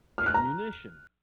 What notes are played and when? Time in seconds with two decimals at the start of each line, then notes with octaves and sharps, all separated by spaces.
0.18 F6
0.26 F#6
0.34 A#5